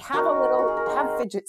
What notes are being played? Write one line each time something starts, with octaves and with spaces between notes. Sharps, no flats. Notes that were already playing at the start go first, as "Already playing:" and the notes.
F#3 C4 D#4 F#4 A#4
F#4
G#4
A#4
F#3 C4 D#4 G#4 C5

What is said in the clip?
have a little have fidget